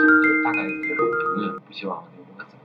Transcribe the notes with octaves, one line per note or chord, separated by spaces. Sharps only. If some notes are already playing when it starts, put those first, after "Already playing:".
Already playing: D#4 A#4 D#6 G6
F6
C7
D#7
D#7
C7
F4 A#4 D#6
F6
D#6